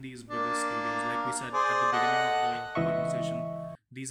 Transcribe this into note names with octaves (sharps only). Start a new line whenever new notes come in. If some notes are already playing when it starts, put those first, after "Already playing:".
A#3 D4
G#4 C5 D5
A4 D#5 F#5
C#2 E3 D#5 E5 C#6